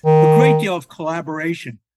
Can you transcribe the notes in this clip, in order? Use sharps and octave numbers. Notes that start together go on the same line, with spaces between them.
D#3